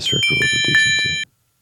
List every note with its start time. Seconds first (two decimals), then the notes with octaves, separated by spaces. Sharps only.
0.06 G7
0.23 D7
0.42 A6
0.75 A6